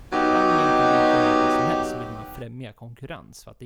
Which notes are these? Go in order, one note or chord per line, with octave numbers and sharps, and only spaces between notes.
F#3 B3 D#4 G4